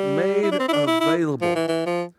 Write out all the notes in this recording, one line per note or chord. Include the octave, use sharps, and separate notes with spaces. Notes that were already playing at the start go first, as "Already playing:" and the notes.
Already playing: G3
E4
D4
C4
E4
D4
E4
E4
F3
E3
E3
F3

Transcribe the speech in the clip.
made available.